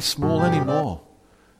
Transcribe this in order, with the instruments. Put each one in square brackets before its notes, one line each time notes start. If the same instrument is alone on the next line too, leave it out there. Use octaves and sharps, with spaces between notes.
[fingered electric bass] G2 [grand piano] B2
[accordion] D2 G4
C4 D5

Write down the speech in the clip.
small anymore